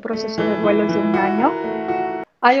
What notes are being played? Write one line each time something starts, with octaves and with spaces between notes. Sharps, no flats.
A3
E3
E3
E3
F#4
A#4
A3
F#4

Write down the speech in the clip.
proceso de duelo es de un año. Hay